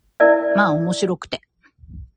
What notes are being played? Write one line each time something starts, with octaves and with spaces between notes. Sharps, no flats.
C#4 E4 A#4 D5 E5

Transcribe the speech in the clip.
まあ面白くて、